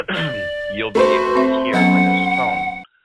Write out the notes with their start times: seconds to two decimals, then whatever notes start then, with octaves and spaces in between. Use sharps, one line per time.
0.15 D5
0.95 A3 F#4 B4 C5
1.35 C4 E5
1.73 F#3 B3 C#4 F#5